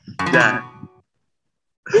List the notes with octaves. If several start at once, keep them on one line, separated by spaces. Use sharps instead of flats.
F#2
F3
E3
B2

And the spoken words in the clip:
Ya.